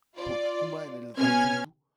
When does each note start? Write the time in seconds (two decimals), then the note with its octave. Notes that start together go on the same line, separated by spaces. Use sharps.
0.16 F4 D5
1.18 B2 C#4 G#5 F6 G#6